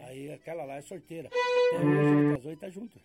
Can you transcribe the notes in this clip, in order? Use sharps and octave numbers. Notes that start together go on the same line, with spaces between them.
B4
D3